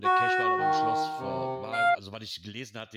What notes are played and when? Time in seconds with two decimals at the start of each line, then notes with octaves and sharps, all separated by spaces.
0.04 F#4
0.58 D#3
1.19 C3
1.73 F5